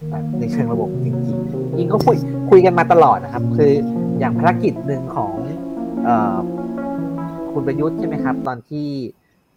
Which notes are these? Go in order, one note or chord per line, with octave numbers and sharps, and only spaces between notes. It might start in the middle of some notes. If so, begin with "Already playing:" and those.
Already playing: D#3 A#3
A#3
F#3
A#3
F#3
C3
F#3
F#3
C3
D#3
C3
C#4
C#4
A#3
C#4
C#4
C#4
A#2
A#2
A#3
F3
A#2
F3
F3
E4
E4
E4
C#4
F3
A#3
C#4
F3
F3
C#4
C#4
E3
E4
E3
E4
E4
A3
C4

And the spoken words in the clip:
ในเชิงระบบจริง ๆ จริงๆก็คุยคุยกันมาตลอดนะครับ คืออย่างภารกิจหนึ่งของคุณประยุทธ์ใช่ไหมครับ ตอนที่